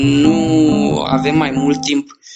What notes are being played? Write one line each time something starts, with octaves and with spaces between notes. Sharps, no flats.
C3
G#3 C4
C3
G#3 C4
D#3
C4
D#3
C4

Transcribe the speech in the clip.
nu avem mai mult timp